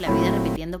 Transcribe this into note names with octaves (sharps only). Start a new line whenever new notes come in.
A#2 F#3 A3 C4 E4 B5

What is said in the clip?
la vida repitiendo